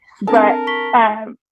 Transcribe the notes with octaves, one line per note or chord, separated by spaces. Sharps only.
C4 D4 A4 A#4 A5
C#6 B6 G7